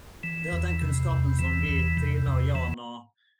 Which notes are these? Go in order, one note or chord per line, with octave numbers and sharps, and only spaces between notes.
E3
E2
C3
E2
E3
E2
C3
E2
E3